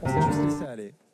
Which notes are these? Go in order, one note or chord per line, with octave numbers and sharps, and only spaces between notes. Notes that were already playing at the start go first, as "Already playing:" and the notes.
C3
D#3
D3